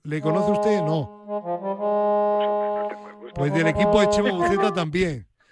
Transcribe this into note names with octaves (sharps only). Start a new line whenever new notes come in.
G#3
G#3
F3
G3
G#3
F3
G3
G#3
G#3
F4
G4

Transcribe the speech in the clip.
¿Le conoce usted? No. Pues hombre, no tengo el gusto. Pues del equipo de Chema Buceta también.